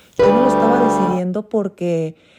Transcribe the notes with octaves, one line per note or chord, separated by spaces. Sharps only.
D2 G3 B4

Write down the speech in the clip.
yo no lo estaba decidiendo porque